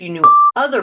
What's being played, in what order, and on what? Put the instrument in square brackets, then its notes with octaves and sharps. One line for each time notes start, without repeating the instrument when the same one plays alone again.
[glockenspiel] D6